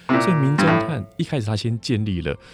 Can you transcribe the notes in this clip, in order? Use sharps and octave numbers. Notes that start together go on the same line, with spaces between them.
C3
A#2
G2
A2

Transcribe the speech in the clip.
所以名侦探一开始他先建立了